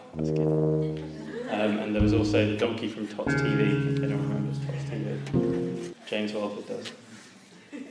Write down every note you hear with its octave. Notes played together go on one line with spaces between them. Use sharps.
D#2
G#2
D#2 C#3
C3 F3 A#3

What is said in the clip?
That's good. Um, and there was also the donkey from Tots TV, if anyone remembers Tots TV. James Walford does.